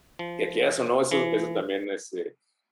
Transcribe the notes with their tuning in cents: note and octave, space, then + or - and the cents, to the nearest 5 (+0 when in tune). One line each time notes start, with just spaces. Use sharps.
F3 -20
E3 +35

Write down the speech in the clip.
Que quieras o no eso eso también es eh,